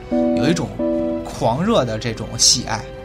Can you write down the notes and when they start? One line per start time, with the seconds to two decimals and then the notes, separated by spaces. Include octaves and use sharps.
0.11 B3 E4 D5
0.79 B3 E4 D5